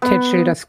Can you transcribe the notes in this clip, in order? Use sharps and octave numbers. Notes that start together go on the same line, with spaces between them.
B3